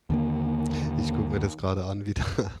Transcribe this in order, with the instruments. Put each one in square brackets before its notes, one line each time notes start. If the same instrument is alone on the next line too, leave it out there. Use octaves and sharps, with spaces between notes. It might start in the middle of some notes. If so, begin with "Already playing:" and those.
[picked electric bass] D#2 D3 A#3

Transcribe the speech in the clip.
Ich gucke mir das gerade an wieder.